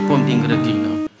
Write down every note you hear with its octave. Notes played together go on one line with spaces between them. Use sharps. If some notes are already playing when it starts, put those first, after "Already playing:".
Already playing: G3 D4
D3
A#3
C3 D#4
A#3